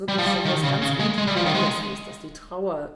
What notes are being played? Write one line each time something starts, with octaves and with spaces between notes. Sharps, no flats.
G3
F3
G3
D#3
C#3
C#3
G#3
G#3
G3
F3
D#3
G#3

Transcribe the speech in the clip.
wirklich so was ganz Individuelles ist, dass die Trauer